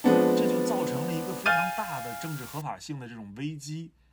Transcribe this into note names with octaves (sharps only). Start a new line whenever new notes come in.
F3 G#3 B3 C4 D4
F5 G#5 F6 G6 A6 D#7